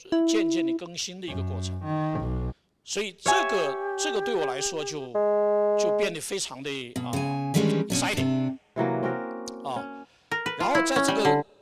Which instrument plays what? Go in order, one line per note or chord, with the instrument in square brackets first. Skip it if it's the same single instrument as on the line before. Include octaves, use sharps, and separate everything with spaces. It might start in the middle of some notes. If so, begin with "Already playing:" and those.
[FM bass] E4
[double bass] F#2
D#3
B1
[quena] G4 [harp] C#5 E5 G#5
[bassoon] G#3
[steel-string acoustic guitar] B2
C#3 G#5
D#3 E3 G3 G#3 C#4 D4
B2 C#4 D4
C3 D4
[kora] C3 E3 F#3 A#3
C4 C#4 F#4 A#4
C#4
[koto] A#4
B4
F4
E4
C#4
G3
D3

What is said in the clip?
渐渐的更新的一个过程。所以这个这个对我来说就就变得非常的啊 exciting 啊，然后在这个